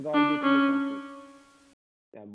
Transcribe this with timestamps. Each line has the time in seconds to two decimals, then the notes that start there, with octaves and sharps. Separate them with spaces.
0.14 D4
0.43 C#4